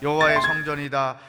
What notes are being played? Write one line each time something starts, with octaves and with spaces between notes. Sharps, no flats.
A6
E5
C6
G#6